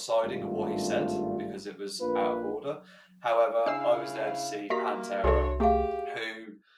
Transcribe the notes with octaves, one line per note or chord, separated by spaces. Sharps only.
G#1 G2 G3 A3 D4 F4
A#1 A#3 D4 F4 B4
C#3 D4 E4 F5 E6 C7
A#3 F#4 G4 D#5 E5 A#5 B6
C2 D4 F#4 G#4 A4 C#5 E5
A3 G4 G#4 F5